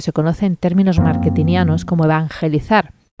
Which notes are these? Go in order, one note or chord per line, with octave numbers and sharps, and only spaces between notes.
F#2 F3 A#3 C4